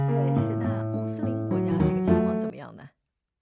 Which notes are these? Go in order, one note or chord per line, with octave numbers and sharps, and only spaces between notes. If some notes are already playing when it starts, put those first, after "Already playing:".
Already playing: C#3
A#3
A2
A2
A3
A2
F#3
E3
D#2 D#3 F#3
F2 F3 A3